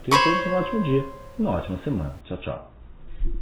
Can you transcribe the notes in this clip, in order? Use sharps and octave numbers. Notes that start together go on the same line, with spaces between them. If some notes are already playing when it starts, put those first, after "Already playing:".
C5 C#5 B5 C#6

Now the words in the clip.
Tenham todos um ótimo dia, uma ótima semana. Tchau, tchau.